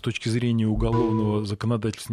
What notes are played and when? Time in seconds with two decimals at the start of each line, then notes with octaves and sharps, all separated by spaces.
0.75 F#1
0.93 A#2 E4 A#4 B5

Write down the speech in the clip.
точки зрения уголовного законодательства